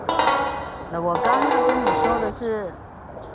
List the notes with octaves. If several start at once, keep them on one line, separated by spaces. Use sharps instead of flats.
E4
D#4
C#4
B3
F#3
G#3
D#3
E3
E3
D#3
E3